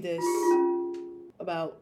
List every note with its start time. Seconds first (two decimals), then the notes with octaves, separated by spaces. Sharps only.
0.18 F4
0.26 G4
0.35 G#4
0.43 F4
0.51 C#4